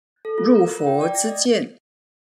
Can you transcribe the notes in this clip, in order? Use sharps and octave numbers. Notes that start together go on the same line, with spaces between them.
A4
F4
A#4
F4
G5
D5
A#6
D#5